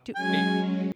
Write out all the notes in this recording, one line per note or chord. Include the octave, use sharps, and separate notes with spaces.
F#3 G#3 C#4 G#5